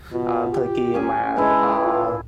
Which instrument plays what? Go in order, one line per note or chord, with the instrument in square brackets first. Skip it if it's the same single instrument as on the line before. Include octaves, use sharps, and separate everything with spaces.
[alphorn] B2 [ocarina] F4
[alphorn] G4
[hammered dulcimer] C#4 G#4 G#5
[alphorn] G#3 [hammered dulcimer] D4 E4 [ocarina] B4
[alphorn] F4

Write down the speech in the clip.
à, thời kỳ mà à,